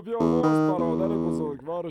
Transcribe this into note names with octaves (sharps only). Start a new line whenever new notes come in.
E2
D#3
E2